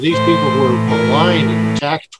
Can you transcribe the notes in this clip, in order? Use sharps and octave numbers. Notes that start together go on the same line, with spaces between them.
A2 E3 C5
A#4